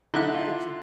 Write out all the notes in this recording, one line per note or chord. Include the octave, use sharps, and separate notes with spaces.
D3 D#4 E4 F#5
F4